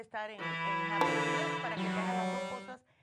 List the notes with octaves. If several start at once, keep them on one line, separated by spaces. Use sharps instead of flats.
E3 E4
D3 F3
F#3 G3